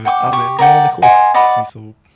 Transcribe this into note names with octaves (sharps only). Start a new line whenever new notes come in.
F#5 G5 C#6 D6
G4 C#6
A#4 D5 F#5 G5
D#5 F#5 G#5 C6
D5 D#5 F#5 B5